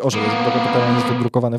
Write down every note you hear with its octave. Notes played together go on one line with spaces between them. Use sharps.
A#3 B3